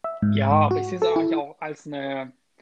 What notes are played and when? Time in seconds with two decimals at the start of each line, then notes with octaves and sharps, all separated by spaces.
0.04 E5
0.22 G#2
0.51 G#2
0.71 F#4
1.02 A4
1.16 E4